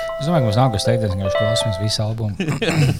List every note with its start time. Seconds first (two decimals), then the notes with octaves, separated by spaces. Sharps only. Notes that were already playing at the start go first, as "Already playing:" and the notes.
Already playing: E5
0.09 C6
0.35 C5
0.60 G5
0.85 C5
1.10 C6
1.25 D5
1.35 E5 C6
1.60 A5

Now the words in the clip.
Es domāju, ka mums nav kas teikts, ka viņš klausās visu albumu.